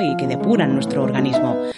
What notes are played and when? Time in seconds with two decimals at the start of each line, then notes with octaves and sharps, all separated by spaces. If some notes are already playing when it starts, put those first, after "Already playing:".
Already playing: F5
0.08 F3
0.24 C#3
0.40 G#3
0.55 E3
0.71 A2
0.87 B3
1.02 G#3
1.18 B2
1.33 D#4 E5
1.50 B3